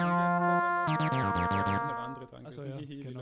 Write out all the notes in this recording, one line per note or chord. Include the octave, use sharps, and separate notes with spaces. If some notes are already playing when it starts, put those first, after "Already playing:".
Already playing: F3 F4
F4
D#3 A#3
D#3
C3
G2
F2
G2
G2